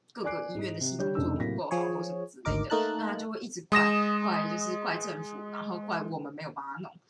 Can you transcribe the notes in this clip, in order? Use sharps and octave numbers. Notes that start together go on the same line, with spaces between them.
D5 G#5 D6 F#6 C7 D7
G#2 D#4
C3
D3 G3 C#5 G6
F1 C#3 D4 D#4 E6
A2 C3 F#3 A#3 A#6 B6
F3 G#4 C#5
G#1 D2 D#4 A#4 D6
A3 A#3 D#4 A#4 A5 F#6
G#3 D#6 A#6 E7